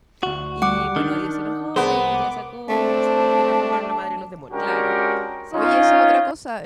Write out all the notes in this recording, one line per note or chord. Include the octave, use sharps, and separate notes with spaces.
D2 F#4
G3 F#5 D6
D#3 D4
C2 B3 G#4 A#4 C5
D6
A3 C4 D4
G#3 C#4 D4 F#4 G4 A#4
C#4 D#4 F4